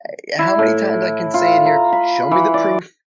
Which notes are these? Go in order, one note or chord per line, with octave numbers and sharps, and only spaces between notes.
E4
A2
F4
A#5
B5
E3
D5